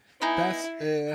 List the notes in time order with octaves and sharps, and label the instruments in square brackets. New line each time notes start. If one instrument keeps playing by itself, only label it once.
[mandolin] B3 D#4 G#4 [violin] E4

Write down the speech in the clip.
Das, äh.